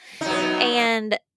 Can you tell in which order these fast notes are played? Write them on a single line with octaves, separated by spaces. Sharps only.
D#4 F#3 B3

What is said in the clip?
And